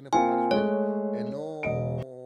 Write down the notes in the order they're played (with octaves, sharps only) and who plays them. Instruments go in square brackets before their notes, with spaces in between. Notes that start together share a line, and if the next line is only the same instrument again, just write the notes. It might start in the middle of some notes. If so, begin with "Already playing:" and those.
[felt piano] A#3 C4 F4 [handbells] G#5
[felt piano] G#3 A3 [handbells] C#5
[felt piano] E1 D#5 D7